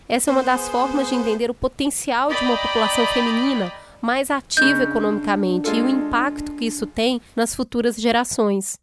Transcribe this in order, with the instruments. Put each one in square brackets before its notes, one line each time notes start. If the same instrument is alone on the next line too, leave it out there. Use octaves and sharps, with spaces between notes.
[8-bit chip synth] B3 C5
[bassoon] G#4
[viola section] D5 D#5 G5 A#5 B5
[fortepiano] C#3 D#5 [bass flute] D4 [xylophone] G6
[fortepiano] G#3 F4 A4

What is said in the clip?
Essa é uma das formas de entender o potencial de uma população feminina mais ativa economicamente e o impacto que isso tem nas futuras gerações.